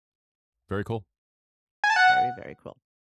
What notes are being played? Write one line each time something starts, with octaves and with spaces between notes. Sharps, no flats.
G#5
A5
F#5